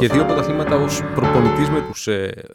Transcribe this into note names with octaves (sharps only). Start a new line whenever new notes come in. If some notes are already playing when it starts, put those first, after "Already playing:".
D2 C#3 F#3 D5
F5
D5
G#1 F#2 D3
D2 D3 F#3 A4
G#4
A4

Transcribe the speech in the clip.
και δύο πρωταθλήματα ως προπονητής με τους ε,